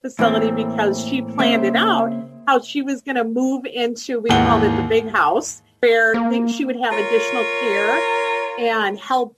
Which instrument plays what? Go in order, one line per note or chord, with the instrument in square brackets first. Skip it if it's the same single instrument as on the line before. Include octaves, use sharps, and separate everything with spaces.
[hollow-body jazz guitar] A2 E3 A#3 C4
C#3 A#3 C4 E5
[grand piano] D#2 G#2 E3 F#5 G7
[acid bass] A#3
[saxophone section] F4 A#4 C#5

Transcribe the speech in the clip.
facility because she planned it out how she was going to move into, we called it the big house, where they, she would have additional care and help